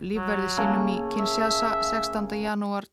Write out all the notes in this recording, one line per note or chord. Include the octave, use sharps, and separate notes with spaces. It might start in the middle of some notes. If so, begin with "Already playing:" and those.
F#3
C#3 A3 A#3
E5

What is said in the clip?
lífverði sínum í Kinshasa 16. janúar